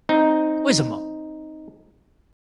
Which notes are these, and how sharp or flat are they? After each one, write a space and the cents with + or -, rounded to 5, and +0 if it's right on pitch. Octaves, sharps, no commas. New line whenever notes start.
C4 +5 D#4 +0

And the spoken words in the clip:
为什么？